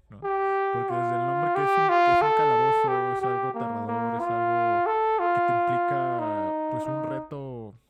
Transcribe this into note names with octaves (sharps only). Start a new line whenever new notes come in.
G4
F4
G4
F4
A4
G4
G4
A#3
A#3
F4
A4
F4
D#4
D#4